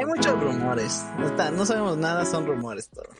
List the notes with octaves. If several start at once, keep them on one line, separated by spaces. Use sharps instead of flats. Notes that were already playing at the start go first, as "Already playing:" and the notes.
A2 E3 G#3 B3 E4
B2 G#3 C#4 E4
F#3 C#4 E4